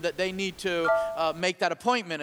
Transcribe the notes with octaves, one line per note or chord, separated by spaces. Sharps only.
E5 A5 D6 F6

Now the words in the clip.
that they need to uh, make that appointment.